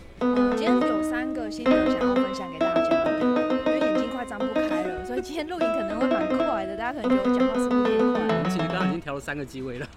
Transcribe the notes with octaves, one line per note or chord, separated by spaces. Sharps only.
B3
B3
A3
B3
D#4
C4
D#4
C4
B3
C4
E4
E4
E4
D#4
B3
D#4
C4
D#4
D#4
C4
C4
D#4
D#4
F#4
E4
D#4
C4
E4
D#4
C4
E4
B3
C4
B3
C4
B3
B3
A3
B3
A3
E3
F#3
E3
E3
F#3